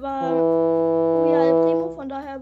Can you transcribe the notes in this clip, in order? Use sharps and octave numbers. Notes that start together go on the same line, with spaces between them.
E3